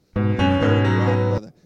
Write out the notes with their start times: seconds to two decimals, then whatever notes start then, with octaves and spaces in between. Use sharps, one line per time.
0.16 G#2 B2
0.39 F#2 C#4
0.62 G#2 B2
0.85 F#3
1.07 B3